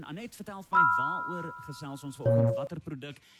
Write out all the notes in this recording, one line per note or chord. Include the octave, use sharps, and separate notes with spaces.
B5 E6 F6
A#2 C#5